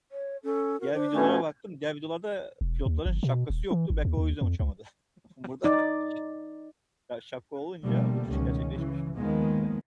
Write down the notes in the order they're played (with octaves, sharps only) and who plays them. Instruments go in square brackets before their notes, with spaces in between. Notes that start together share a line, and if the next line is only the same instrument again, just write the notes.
[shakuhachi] C#5
[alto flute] C#4 [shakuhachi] A4
[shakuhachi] F#4 [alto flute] A#4
[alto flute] D4 [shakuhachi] C5
[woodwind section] B2 A3 C#4 [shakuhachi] A4
[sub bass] E1
D#2
G1
B2
D#1
E3
G#1
D#2
D#2
F2
C#2
[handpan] D#4 D5
[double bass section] B2 D3 F3 G3 A3 A#3
C#2 B2 D#3 C#4
C#3 E3
D#2 D#3 F3 G#3 A#3 B3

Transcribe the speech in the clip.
Diğer videolara baktım. Diğer videolarda pilotların şapkası yoktu. Belki o yüzden uçamadı. Burada şapka olunca uçuş gerçekleşmiş.